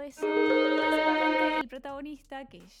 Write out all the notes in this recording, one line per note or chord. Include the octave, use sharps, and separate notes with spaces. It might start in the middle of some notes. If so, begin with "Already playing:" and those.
D#4 G#4
A#4
C5
C#5
C#5
D#5
D#5
C5
C5